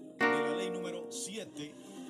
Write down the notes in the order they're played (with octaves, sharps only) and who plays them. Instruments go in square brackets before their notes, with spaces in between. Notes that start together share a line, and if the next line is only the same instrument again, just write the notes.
[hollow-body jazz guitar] A#3 D4 [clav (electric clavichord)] F#4 A#4